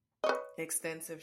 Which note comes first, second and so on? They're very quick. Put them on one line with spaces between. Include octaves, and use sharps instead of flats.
D#5 C#5 B4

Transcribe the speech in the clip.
extensive